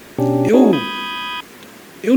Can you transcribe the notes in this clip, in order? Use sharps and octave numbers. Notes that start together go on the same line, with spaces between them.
B2 C#4 D4 G4
D4 D#4 F#4 G#4 C#5
B5 D#6 G6 G#6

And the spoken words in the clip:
eu, eu